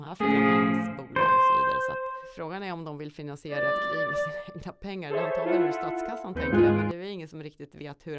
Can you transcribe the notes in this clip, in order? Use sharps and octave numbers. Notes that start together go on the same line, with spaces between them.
A2 F3 A3 C#4 G#4
C5
D5
G#4 A4 C5 C#5 E5
E4 F4 A4 E5 F#5
D#2 C4 B4 G6 C#7
G#2 G#3 F4 G#4 G#5 F#6
F4 D7